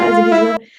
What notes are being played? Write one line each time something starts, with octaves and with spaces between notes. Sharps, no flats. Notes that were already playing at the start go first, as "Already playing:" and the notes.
Already playing: F4
E4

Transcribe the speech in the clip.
Also diese